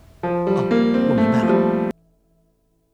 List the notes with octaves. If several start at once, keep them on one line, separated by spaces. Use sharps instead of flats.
F3
G3
A#3
C4
A3
F3
G3